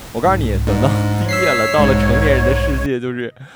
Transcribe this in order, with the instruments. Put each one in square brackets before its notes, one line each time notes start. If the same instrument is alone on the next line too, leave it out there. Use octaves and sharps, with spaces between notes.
[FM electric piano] C2 G#2
[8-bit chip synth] G#2 [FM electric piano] D4
[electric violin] C#5 [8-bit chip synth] E6 B6 C7
[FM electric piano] B1 G#3 [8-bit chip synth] G#2